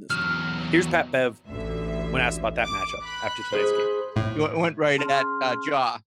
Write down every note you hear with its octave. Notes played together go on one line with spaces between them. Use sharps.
E2 F#3 F6
A1 D2 E5
D6
B5 F#6
G#4 C5
A2
C#4 G#4 A5 C6 F6